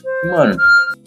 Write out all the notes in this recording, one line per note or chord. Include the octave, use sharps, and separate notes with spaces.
C5
F6